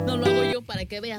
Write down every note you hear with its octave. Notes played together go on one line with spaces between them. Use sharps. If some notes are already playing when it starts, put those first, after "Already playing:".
Already playing: G2 E3
E4 G4